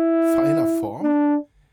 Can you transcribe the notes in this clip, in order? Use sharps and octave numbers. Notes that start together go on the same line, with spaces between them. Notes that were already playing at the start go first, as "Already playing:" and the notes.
Already playing: E4
D4